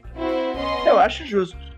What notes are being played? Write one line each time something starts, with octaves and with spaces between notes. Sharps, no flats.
C4 E4 F#4 C5
B3 C#4 D#5 C6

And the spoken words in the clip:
Eu acho justo.